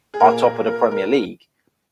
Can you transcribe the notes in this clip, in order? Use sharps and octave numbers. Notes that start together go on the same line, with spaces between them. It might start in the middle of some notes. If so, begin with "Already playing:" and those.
G#4
A#2 A#3 A#4
A#4
A#4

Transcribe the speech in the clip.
are top of the Premier League